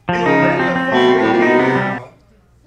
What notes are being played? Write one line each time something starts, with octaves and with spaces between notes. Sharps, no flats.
F3
C#3 D#4
F3
C4
C4
B2 A3
C4
A2 G3
A#2
B2 D#4
C3 B3
G3